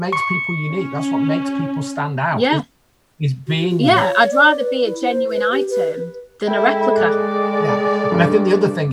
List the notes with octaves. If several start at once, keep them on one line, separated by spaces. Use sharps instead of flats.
C#6 C#7
C#4
F#4
F4
F5
C#5
D5
B4
E4
C5
B4
G4
B4
G#3 E4 A4 G5
D5 F#6
G2